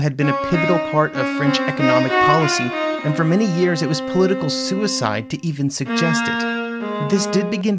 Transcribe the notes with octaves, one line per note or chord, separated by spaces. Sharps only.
C#4
D#4
C#4
C4
D#4
F#4
F4
D#4
C4
A#3
G#3
G#3